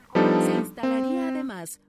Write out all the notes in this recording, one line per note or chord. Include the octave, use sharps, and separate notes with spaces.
F3 G3 B3 D4 D#4 A4
C4